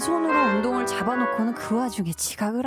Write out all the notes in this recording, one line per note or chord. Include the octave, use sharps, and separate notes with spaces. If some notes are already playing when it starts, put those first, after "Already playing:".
Already playing: G#3 C#4 F#4
A3 D4 G4 A#4 C5
G3 B3 E4 G4
A3 D4 F4 B4 C#5
D#4 G4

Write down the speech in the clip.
손으로 운동을 잡아놓고는 그 와중에 지각을